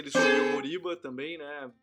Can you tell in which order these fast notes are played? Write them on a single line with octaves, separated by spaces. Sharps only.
B3 A4 G#4